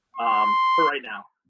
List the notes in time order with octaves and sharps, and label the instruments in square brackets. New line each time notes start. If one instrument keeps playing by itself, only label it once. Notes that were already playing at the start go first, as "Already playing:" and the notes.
[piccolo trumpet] C6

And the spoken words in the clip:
um, for right now.